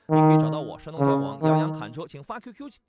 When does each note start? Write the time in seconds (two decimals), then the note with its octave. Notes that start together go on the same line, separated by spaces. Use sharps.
0.10 D#3
0.98 C#3
1.42 D#3